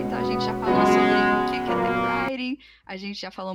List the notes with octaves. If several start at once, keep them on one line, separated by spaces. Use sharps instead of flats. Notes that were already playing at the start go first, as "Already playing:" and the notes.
Already playing: B2 G#3 C#4 F#4
B3
C#3 F#3 G#3 B3 F#4
A#2 F#3 A#3 B3